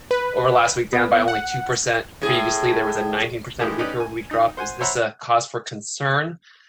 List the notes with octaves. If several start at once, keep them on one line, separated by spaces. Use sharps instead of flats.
B4
B3
F#5
A2 G#4
A2 D#3 E3 G#3 A3 G4
C#4 D#4 G4 B4 D5
G#5
D#4 D#6
C5 F#5 G#5
C5 C#5 E5 F#5 A#5 B5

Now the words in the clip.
Over last week, down by only 2%. Previously, there was a 19% week over week drop. Is this a cause for concern?